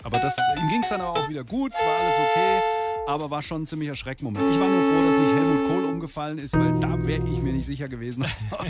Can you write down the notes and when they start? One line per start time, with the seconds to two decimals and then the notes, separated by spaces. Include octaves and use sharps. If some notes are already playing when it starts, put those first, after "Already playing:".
0.14 F#4
0.38 F#5
0.56 A5
0.82 F#4
1.15 A4
1.73 A4 F5
4.36 C#4 A4
6.53 B1 F2 B2 E3 D#4 F4 F#4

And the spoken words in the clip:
Aber das, ihm ging es dann aber auch wieder gut, war alles okay, aber war schon ein ziemlicher Schreckmoment. Ich war nur froh, dass nicht Helmut Kohl umgefallen ist, weil da wäre ich mir nicht sicher gewesen,